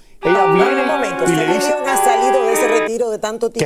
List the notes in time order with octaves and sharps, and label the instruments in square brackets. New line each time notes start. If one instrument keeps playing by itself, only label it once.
[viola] G4 [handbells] G#5 A#5 F#6
[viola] C#4 [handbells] C5 F#5 G#5
[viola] F#4
[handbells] D5 F#5 A5
[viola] G4 G#4 [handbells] G5 B5 G#6
[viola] D#4 E4 [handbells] G#4 A4